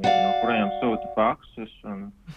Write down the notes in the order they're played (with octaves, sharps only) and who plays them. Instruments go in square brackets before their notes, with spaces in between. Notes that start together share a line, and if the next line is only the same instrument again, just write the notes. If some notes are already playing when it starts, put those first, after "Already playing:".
[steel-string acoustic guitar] F#4 D5 F5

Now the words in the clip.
Viņi joprojām sūta faksus un